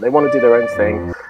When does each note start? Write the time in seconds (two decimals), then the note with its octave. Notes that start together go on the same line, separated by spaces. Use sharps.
0.17 D5
0.77 F2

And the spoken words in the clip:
they want to do their own thing,